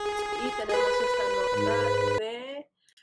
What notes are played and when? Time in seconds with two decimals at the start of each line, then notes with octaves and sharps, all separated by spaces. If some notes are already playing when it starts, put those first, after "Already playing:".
Already playing: G#4
0.68 G#4
0.74 B4
1.55 G#2